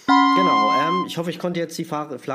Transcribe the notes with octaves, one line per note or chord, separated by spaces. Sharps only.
C#4 F#5 B5 C6